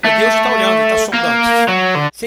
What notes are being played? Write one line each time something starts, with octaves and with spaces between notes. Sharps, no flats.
A3
A#3
F#3
D3